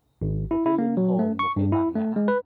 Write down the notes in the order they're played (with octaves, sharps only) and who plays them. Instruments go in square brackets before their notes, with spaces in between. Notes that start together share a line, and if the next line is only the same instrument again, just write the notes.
[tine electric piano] G#1
E4
E4
A#3
F#3
A3
C#6
G2
E4
A3
G#3
B4